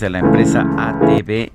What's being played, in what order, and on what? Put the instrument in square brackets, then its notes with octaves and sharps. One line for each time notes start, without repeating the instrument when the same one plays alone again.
[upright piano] C#2 C#3 E3 A3 C#4
C#3 E3 A3 C#4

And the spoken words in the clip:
de la empresa ATB